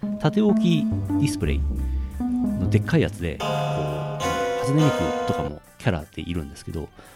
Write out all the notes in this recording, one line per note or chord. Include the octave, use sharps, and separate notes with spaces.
G#3
A3
G2
D4
D2
C2
B3
G#3
G#2
D2 F3 G3 G#3
C4 C#4 F4 F#4 B4
F2 A#3 B3 D#4 F4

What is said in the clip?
縦置きディスプレイのでっかいやつで、こう、なんだろう、初音ミクとかもキャラでいるんですけど、